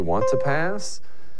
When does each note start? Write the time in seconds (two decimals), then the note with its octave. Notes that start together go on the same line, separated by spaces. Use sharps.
0.21 C5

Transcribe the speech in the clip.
want to pass?